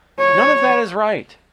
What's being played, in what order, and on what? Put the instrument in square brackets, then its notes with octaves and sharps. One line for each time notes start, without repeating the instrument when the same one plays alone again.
[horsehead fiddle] C#5